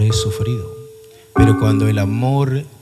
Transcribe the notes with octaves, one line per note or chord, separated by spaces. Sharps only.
A4
C#4 G4 G#4 F#5